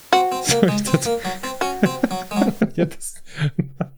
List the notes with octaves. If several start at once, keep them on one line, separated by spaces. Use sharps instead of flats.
C4 F#4
C4
A#3
G#3
C4
A#3
F#3
C4
C#4 F#4
C4
F#3
G#3
F#3